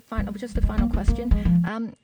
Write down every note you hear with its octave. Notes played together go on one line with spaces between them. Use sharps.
G3
G3
G#3
A#3
G#3
A#3
G#3
F3